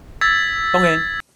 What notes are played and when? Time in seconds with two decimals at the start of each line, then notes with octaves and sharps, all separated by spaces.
0.21 E6 G#6 A6 B6